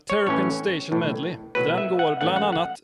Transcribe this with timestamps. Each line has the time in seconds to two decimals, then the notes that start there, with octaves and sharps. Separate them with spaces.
0.09 C#5
0.27 A1 A2 E3 C#4 C#5
0.92 B1 A2 E3
1.55 B1 A2 F#3 B3 B4
1.78 E5
1.99 F#5
2.21 A1 A2 E3 A3 C#4 F#5
2.36 F#5
2.52 F#5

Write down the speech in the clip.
Terrapin Station Medley. Den går bland annat